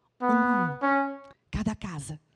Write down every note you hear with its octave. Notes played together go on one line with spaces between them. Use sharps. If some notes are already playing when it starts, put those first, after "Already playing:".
B3
C#4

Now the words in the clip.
um a um. Cada casa,